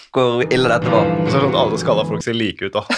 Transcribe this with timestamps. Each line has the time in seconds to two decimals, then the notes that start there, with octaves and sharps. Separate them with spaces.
0.41 G1 E3 D#4
0.82 G2 A#2 D3 E3 F3 G4
1.25 E2 A2 F#3 F4 F#4
1.55 A1 A2
1.82 E3 G#3 B3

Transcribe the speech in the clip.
hvor ille dette var. så er det sånn at alle skalla folk ser like ut, da.